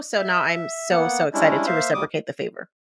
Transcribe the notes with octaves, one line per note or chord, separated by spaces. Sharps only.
E5
A#3 B3 F#5
G3 G#3 C#4 D4 E4
A#3 C5 E5 F5
D2 G3 D6 D#6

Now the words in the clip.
So now I'm so, so excited to reciprocate the favor.